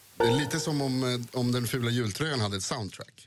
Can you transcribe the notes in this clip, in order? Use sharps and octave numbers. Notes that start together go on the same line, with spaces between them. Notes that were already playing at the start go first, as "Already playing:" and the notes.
F3 A#4 G5 A5 F#6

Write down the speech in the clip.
Det är lite som om, eh, om den fula jultröjan hade ett soundtrack.